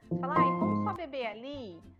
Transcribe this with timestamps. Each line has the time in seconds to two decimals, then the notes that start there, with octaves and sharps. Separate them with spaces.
0.11 F3
0.36 F3 C6
0.61 G#2